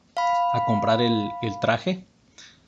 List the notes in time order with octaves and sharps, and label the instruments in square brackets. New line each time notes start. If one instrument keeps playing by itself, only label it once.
[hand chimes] F5 B5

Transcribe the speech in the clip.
a comprar el, el traje.